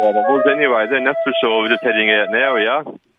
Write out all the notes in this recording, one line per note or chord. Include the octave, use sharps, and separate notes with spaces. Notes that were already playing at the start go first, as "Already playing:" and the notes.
Already playing: F#5
C#5
D#5
E5
E5